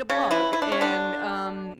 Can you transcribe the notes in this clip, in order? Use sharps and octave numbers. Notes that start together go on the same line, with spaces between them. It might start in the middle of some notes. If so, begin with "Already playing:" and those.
C#3 C#4
E3 E4
E4
D4
C#4
D3 D4